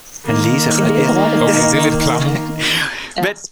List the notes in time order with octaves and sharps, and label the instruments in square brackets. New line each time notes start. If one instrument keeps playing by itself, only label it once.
[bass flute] D#3 [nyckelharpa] A#3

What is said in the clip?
En læserotte. En læserotte. Okay, det er lidt klammer. Ja.